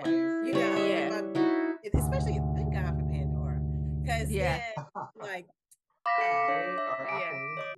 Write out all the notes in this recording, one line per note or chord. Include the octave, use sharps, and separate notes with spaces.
E4
G3 C#5
E5
D#4 E4 F#4
D2 G#2 C3
F5 B5 D6 A#6 B6
A4 F5 C#7
D4 C#5
E5
D7
C#5 D#5 D6